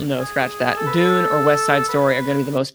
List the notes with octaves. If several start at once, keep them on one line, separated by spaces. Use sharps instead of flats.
G#4
A4
B4
A4
B4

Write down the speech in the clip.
no, scratch that. Dune or West Side Story are going to be the most